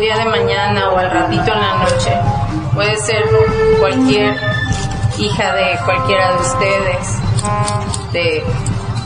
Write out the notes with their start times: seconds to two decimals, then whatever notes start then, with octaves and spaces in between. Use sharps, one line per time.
0.11 B5
0.31 A#4
0.55 G#5
0.79 B4
0.97 F#5
1.12 E4
1.36 F#5
1.55 C6
1.83 C5
2.04 F5
2.24 G#5
2.51 D#4
3.12 A4
3.83 C4
4.17 A6
5.49 F5
5.82 C4
7.43 G#3